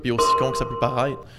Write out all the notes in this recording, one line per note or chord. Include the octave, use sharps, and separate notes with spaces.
A#4 C6